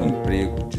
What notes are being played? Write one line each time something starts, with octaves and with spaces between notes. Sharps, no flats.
A#2